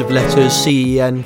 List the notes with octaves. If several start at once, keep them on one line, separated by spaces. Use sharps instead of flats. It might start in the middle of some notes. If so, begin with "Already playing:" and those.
Already playing: B2 A3
E5
E2 C#3 G#3 B3 F#5
F#5